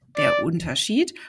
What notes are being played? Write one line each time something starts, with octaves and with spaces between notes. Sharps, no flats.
D5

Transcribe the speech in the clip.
der Unterschied?